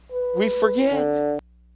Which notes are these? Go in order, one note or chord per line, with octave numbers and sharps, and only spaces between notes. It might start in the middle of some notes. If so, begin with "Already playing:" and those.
B4
D3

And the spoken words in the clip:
we forget.